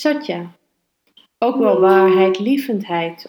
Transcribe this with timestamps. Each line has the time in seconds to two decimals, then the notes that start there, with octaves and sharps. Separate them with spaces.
1.53 C4
1.64 B4
1.75 F#4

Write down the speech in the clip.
satya, ook wel waarheid, lievendheid,